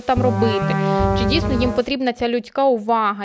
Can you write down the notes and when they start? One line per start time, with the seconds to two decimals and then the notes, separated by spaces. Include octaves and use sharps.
0.17 G#2 G3 G#3
0.61 D#3
0.99 A#1 F2 G#2
1.41 A#2 G#3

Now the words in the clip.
там робити? Чи дійсно їм потрібна ця людська увага?